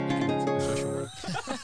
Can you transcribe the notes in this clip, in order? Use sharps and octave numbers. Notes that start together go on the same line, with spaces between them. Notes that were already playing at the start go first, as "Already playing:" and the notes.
Already playing: C#3 F3 G#3
C#4 F4
F4
D#4 G#4
G#4 C#5